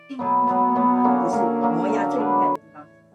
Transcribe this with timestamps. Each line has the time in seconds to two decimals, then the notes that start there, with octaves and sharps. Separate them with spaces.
0.19 B2 F#3 B3
0.47 B2 F#3 B3
0.75 B2 F#3 B3
1.04 D3 F#3 A#3 C#4
1.32 D3 F#3 A#3 C#4
1.61 D3 F#3 A#3 C#4
1.89 D3 F#3 A#3 C#4
2.18 B3 D4 F#4 B4